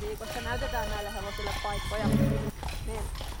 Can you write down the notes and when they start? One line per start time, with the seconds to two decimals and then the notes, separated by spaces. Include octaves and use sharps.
0.18 D#5 F#6
1.18 C6 C#6 A6
1.94 G2 C#3 G#3 A3 C#4